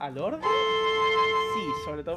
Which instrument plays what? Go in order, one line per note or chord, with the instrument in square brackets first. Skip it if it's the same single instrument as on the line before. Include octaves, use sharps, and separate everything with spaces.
[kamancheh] A4 C6